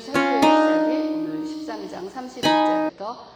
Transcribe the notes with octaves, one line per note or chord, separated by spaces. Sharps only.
C#4 F4
D4 D#4
D#4 G#5 B5